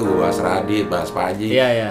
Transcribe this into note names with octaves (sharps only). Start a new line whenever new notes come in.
A#2 G#3 D#4 F#4 A#4